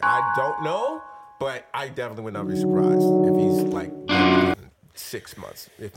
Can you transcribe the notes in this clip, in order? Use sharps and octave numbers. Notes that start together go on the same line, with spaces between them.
G#5 A#5 C6 C#6 F#6 G#6
D3 D#3 F#3
F#2 D4 F4 F#5